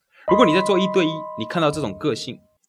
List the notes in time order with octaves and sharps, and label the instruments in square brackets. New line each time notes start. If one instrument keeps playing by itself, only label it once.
[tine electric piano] D#5 B5 C6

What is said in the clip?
如果你在做一对一，你看到这种个性，